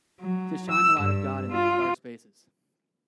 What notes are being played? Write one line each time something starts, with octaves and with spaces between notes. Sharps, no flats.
F#3
E6
G2
F4